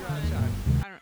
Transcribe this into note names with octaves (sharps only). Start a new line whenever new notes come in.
D3
D#2
F#2 A#2
G1
D2 C3 D#3 G#3